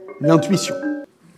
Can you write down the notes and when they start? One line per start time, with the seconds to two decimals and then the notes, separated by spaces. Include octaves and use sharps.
0.08 G4
0.24 D5
0.38 C#4
0.53 A#4
0.67 C#5
0.83 D4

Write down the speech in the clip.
l'intuition,